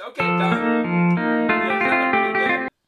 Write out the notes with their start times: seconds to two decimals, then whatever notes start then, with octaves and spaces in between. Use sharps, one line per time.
0.20 F3 A4
0.52 A#3 D#4
0.84 F3
1.17 A#3 D#4
1.49 A3 F4
1.70 G4
1.81 F4
1.85 C4
1.92 F4
2.13 A3 G4
2.35 G4
2.46 C4 F4